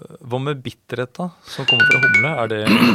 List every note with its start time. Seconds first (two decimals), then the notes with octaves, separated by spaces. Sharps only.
1.68 F7
1.80 F#6
1.91 D7
2.03 F#6
2.14 C#7